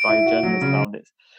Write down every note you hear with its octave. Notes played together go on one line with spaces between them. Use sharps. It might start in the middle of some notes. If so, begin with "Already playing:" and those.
Already playing: D7
E4
F#4
F#3
C#3